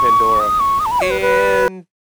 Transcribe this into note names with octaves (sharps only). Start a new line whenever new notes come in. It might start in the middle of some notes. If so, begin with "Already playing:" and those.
Already playing: C#6
D#6
C#6
D#6
A5
B5
C#5
B4
B4